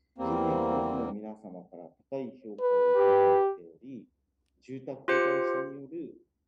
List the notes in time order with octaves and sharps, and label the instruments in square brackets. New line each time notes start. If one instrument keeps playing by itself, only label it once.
[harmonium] E2 G3 A#3 C4
[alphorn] B4
[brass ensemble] G4
[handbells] F4 G4 C5 C#7